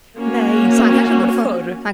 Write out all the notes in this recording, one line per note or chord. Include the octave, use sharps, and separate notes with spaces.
A#3 C#4 F#4